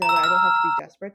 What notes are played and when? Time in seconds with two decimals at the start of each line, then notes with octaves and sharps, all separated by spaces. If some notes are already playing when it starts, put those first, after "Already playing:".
0.02 A#5
0.09 E6
0.16 A#5
0.24 F6